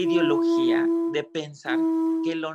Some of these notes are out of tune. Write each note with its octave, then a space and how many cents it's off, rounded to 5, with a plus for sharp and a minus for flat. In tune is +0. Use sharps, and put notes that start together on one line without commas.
E4 +25
E4 -25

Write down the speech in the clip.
ideología, de pensar que lo